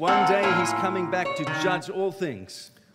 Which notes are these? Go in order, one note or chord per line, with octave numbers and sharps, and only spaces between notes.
A#3 C4 A4 F#5
A2 A#3 F4 C#5 G#5
C#5
D#3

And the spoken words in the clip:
one day, he's coming back to judge all things.